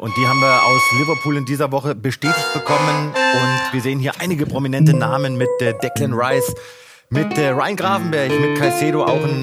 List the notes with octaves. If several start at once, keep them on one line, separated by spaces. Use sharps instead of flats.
C#6 C#7
F#2 B3 F#4 F5
B3 C4 D4 D#4 G#4
C4 A5
D#3
C5
B4
C#5
F5
A2
B4
G#3
F#4
A2
D3
F4
D#3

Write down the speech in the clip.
Und die haben wir aus Liverpool in dieser Woche bestätigt bekommen. Und wir sehen hier einige prominente Namen mit äh, Declan Rice, mit äh, Ryan Gravenberg, mit Caicedo auch ein